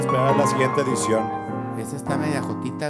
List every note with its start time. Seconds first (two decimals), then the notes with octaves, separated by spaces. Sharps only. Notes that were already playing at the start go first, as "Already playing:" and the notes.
Already playing: C3 G3 A#3 C#4
0.09 C#6
0.19 C6
0.29 A#2 G#3 C#4 A#5
0.43 C6
0.59 C6
0.73 C#6
0.88 G#2 G3 A#3 C6
1.03 C6
1.18 G5
1.33 G5
1.48 A#2 G3 C4
2.06 G#2 F3 C4